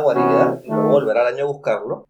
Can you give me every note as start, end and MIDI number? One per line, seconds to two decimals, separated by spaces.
0.15 0.53 48
0.15 0.53 52
0.15 0.53 59
0.15 0.53 61
0.15 0.53 66
0.69 0.95 51
0.69 0.95 57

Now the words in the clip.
guarida y luego volver al año a buscarlo.